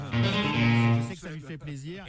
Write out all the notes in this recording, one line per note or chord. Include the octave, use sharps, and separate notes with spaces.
A#2
G3
G#3
D3
A#2